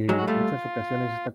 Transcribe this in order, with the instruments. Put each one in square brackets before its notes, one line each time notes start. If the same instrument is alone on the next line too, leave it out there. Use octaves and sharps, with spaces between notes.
[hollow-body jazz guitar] F#3 G#3
[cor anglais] F#4
[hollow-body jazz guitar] G3 A3 [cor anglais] F4